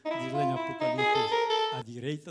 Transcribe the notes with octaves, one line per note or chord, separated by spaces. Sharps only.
D#4
E4
F4
E4
D#4
G#4
A4
A#4
A4